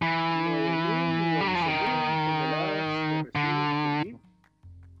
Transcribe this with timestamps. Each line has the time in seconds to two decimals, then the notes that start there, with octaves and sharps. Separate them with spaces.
0.02 E3
1.41 G3
1.48 F#3
1.55 F3
1.62 E3
1.68 D#3
3.36 D3